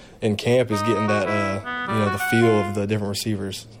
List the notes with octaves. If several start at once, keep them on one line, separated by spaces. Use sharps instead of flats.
D#4
D#4
F#4
E4
B3
G3
F#4
F#5
F4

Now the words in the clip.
in camp is getting that, uh, you know, the feel of the different receivers.